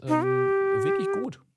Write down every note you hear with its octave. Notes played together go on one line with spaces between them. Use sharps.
D#4
G4